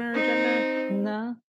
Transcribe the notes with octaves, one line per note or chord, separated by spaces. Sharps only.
C4 D#4